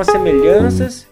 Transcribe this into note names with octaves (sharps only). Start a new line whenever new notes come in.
G#4
F#2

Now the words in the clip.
as semelhanças